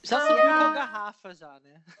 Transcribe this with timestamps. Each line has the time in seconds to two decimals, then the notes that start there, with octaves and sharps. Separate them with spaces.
0.13 D4
0.24 D#5
0.36 D#5
0.48 D#4